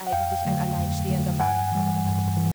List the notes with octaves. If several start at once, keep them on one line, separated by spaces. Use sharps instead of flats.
F#5
F2 F5 G5
D3 F#3 A3
F2
D3 F#3 A3
G2 F#5 G#5
E3 G3
G2
E3